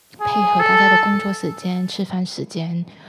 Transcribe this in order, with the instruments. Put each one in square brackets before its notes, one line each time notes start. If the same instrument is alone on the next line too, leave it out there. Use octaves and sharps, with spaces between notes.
[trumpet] G#4
A4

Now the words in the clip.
配合大家的工作时间、吃饭时间